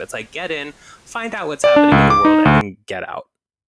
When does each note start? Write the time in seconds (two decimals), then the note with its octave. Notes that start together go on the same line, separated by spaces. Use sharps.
1.64 D5
1.76 D4
1.92 C#2
2.10 D6
2.25 D#4
2.45 D2